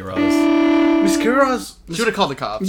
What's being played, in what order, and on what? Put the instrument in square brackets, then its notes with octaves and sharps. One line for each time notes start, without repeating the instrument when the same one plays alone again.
[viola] D4 [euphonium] E4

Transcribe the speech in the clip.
Roz? Miss Kara's, Should have called the cops.